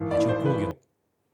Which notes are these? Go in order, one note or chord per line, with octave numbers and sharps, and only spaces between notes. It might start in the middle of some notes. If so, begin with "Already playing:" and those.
Already playing: G#1 E3
D5
A2
C5
E3
B4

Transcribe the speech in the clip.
八千代工業。